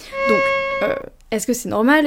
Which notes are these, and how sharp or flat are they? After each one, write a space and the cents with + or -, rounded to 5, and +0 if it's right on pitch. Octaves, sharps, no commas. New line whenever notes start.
C#5 -25